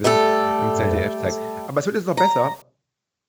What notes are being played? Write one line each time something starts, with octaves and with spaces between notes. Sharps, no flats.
G3 A3 G4 A4
A#5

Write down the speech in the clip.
wissen, im ZDF ja, ja, zeigt. Aber es wird jetzt noch besser,